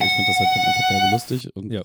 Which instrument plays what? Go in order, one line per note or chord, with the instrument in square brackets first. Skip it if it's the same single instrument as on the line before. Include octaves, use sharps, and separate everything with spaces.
[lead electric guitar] F#5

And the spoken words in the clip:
Ich finde das halt dann einfach derbe lustig und Ja.